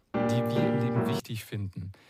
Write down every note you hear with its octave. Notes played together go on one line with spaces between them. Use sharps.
A#2 G3 D4 G4
A#2 G3 D4 G4
A2 F#3 A#3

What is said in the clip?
die wir im Leben wichtig finden,